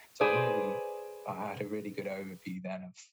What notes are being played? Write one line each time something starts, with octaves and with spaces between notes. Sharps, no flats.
G#4 B4 C5 D5